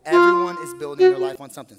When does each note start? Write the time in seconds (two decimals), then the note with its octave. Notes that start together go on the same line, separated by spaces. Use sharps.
0.11 F4
0.99 F#4